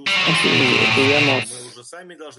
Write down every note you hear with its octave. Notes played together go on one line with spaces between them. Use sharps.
G3
F#3
F3
E3
D#3
B2
A2
A#2
A2
A2
A2
B2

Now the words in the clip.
así, estudiamos